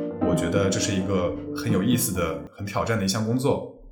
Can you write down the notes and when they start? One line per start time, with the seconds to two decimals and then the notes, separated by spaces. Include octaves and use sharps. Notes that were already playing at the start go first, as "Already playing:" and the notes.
Already playing: F3 A#3 D4
0.10 G2
0.21 C4 D#4
0.33 F3
0.56 F3
0.78 G2
1.01 G2
1.24 D3
1.47 D3
1.69 F3
1.92 F3
2.15 D2